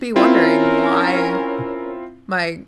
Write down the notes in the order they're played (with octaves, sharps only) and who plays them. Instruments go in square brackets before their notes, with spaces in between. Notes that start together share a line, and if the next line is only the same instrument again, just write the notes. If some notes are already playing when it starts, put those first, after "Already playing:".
[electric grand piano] C4 E4 F4 [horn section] C#4 A#4